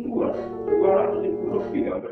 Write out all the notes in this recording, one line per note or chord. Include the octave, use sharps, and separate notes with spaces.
A#2 G3 F#4
F#4
A4
G#4
A#2 G3
A#2 G3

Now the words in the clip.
dua, dua ratus ribu lebih, hampir